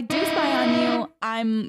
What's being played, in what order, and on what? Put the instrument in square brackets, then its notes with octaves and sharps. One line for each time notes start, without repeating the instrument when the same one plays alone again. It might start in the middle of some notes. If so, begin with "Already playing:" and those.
[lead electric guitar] D#4 E4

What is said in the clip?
do spy on you, I'm